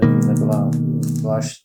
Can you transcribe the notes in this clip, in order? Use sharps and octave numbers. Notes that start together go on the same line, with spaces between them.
B2 D#3 A#3